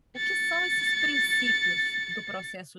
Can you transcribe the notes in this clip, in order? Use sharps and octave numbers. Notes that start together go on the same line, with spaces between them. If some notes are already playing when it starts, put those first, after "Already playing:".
A6 C#7